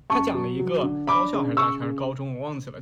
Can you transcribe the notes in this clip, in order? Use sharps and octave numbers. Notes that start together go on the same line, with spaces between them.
F#2 A5 C#6
F#3
F#3
D3
D4 B5 D6
C#3
C#3 C#6 E6
C#3